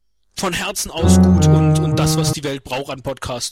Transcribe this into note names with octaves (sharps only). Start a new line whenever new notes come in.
F2 F#3
D#3
D#3